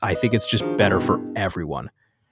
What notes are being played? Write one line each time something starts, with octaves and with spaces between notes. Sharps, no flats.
B4 D#5
D#5
D#3 F3 D4 F#4 G#4
G2 B2 D#3 B3 E4 G5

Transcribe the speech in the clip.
I think it's just better for everyone.